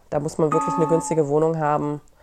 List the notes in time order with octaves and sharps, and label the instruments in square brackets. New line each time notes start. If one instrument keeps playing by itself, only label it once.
[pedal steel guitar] C#4 D#6 [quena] A5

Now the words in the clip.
Da muss man wirklich eine günstige Wohnung haben.